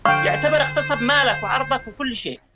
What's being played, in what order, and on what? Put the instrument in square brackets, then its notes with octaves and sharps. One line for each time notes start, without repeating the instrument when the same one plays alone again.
[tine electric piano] D3 C7 [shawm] C5 [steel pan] F5 G5 [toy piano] C#6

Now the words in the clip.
يعتبر اغتصب مالك وعرضك وكل شيء.